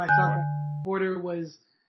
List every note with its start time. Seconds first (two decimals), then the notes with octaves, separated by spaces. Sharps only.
0.09 D3 G#5 F#6 G6